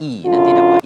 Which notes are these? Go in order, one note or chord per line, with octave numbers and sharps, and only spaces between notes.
F#2 D3 F4